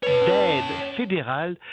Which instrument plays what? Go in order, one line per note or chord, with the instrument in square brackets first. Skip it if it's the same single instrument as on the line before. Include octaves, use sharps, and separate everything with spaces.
[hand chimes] B4 [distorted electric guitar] C#5 A5
[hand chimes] C#4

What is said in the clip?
d'aides fédérales